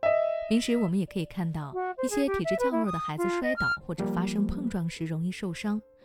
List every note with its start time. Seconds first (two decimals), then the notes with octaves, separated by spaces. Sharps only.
0.03 D#5 E5
1.73 F#4
1.97 C5
2.10 G#4
2.26 G4
2.44 E5
2.58 B4
2.71 E4
2.85 D#6
3.17 F4
3.42 D#5
3.56 F6
3.98 F3 G3 A#3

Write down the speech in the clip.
平时我们也可以看到一些体质较弱的孩子摔倒或者发生碰撞时容易受伤，